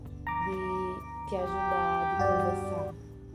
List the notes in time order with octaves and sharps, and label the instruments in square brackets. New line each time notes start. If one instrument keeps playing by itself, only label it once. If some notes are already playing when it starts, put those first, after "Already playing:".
[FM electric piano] A#5 D6
[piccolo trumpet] G4
[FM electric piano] G2 F#4 D5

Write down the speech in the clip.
de te ajudar, de conversar.